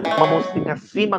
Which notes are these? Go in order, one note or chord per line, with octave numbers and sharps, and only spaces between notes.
E3
A3
D#3
F#3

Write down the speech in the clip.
uma mocinha acima